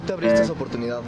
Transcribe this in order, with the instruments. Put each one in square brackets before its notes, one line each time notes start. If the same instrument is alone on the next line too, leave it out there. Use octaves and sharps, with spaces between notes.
[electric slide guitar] A2 [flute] D5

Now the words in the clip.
te abriste esa oportunidad.